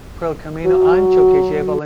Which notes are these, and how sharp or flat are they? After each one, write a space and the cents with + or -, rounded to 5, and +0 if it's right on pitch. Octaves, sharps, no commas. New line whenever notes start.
F#3 +5